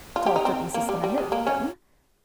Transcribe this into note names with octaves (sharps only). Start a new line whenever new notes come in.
F4
G4
D#4
C4
A#3
G3
G3
G#3
A#3
C#4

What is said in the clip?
ta typ en sista minuten.